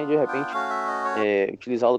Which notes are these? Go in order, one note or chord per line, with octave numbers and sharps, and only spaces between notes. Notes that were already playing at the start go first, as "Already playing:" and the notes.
Already playing: B3 D4 F4
G5
A3 C#4 F#4 F5
E5
D#5
C#5